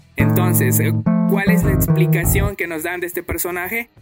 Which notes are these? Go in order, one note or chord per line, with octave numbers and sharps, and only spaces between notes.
A2 D#3
F3 A3
F3 G3
G#1 F2 C3 D#3
D#3 E3
E1 A1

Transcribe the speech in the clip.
Entonces, ¿Cuál es la explicación que nos dan de este personaje?